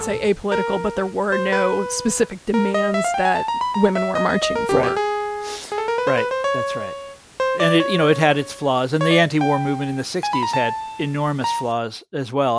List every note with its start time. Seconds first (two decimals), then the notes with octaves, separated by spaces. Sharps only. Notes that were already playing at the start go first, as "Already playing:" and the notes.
Already playing: A4
0.52 A#4
1.32 C5
1.52 B4
2.54 A#4
2.74 D#5
2.94 E5
3.04 F5
3.14 G5
3.25 G#5
3.35 A5
3.48 A#5
3.61 B5
3.74 A#5
3.95 E5
4.15 D#5
4.29 D#5
4.43 D#5
4.55 A#4
4.69 G4
4.83 G4
4.97 G#4
5.72 G#4
5.78 A4
5.88 A#4
5.98 B4
6.07 C5
6.17 B4
6.31 C5
6.44 C#5
7.40 C5
7.60 D5
7.80 C#5
9.01 C#5
9.11 D5
9.41 G5
10.23 G#5
10.33 B5
10.43 A#5
10.53 A5
11.44 A#5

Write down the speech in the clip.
say apolitical, but there were no specific demands that women were marching for. Right. right. That's right. And it, you know, it had its flaws. And the anti war movement in the 60s had enormous flaws as well.